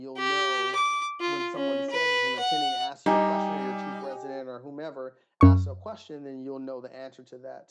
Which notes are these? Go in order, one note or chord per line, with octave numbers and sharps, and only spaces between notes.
G4
D6
F4
C#4
B4
F#5
G3 D#4 G4 G#5
F#2 C#6